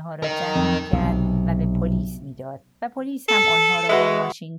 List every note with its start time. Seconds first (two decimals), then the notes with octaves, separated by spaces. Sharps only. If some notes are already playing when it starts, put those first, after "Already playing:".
0.23 A#4 D#5
0.55 F2
0.93 B1 C3
3.29 A4
3.89 G#3 F#4 B4 E5